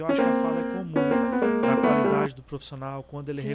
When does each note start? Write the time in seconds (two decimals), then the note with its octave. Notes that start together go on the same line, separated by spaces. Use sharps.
0.09 C#4
0.18 A#3 C4
0.96 B3 C#4
1.11 A#3 C4
1.23 C4
1.32 B3
1.42 G#3 A#3
1.63 A#3 C4
1.77 A#3
1.83 A3 B3
2.04 G3 A3